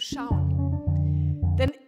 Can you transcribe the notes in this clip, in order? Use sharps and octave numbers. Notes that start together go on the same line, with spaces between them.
C#4
F2 C#3 D4
C#4
D4
F2 D3
F2 D3